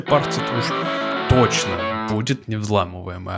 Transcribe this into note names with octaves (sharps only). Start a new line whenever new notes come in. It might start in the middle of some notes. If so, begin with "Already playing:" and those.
E3 F#4
A2 G4
C#4 A4
E3 B4
C#4 G4
C#4 E4
A2 E4
A3 F#4
E3 A4
A2
A2 B4
A2 C#5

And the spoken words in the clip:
партия то уж точно будет невзламываемая.